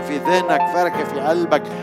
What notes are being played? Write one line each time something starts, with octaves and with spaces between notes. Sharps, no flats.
A#5
C5
F5
A5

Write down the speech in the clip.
في ذهنك بركة في قلبك.